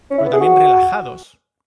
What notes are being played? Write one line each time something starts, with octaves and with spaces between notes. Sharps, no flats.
C#4
E4
B3
G#4
F#4